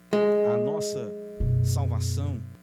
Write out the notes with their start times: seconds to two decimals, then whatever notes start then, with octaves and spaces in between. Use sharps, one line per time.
0.13 G#3
1.40 F#2 B2